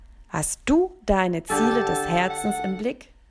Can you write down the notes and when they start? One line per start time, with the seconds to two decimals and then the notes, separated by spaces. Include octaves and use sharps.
1.50 D3 G4 A4 A5
2.30 F#5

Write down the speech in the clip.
Hast du deine Ziele des Herzens im Blick?